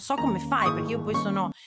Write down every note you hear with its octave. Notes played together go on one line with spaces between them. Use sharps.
E2 D#3 A#3 C#4 A#5
C#6
G#2 D#3 A#3 E4 G#4 D#6
D#3 G3 A#3 C#4 C#6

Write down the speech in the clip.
so come fai, perché io poi sono,